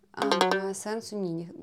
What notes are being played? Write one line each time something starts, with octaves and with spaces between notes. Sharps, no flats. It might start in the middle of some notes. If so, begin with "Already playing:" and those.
C#3
F3
F#3
G3